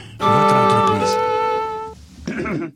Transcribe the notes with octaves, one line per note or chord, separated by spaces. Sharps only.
G3 A4 D6
A4 B4